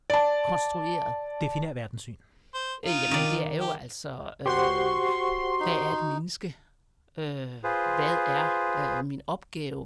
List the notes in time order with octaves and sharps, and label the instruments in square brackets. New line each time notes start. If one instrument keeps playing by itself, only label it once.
[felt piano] D5 A5
[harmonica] C5
D#4 F4
[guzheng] D#3 D5
[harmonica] G4
[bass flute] F#4 [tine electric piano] G4 C5 F#5 [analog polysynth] C6 [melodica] C#6
[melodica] D#4
[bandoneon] F4 G#4 B4 C5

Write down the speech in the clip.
konstrueret. Definer verdenssyn. Øh, jamen, det er jo altså, øh, hvad er et menneske? Øh, hvad er øh, min opgave?